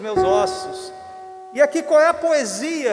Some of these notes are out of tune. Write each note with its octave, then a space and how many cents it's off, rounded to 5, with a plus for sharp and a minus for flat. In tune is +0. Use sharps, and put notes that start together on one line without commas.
F#4 +25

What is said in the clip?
meus ossos. E aqui qual é a poesia